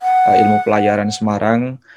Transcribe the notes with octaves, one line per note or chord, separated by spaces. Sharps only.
F#5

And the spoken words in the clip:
eh, Ilmu Pelayaran Semarang,